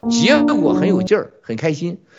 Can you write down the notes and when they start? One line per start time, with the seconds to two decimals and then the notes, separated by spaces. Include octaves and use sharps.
0.03 A#3
0.34 D4
0.65 F#3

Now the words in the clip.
结果很有劲儿，很开心。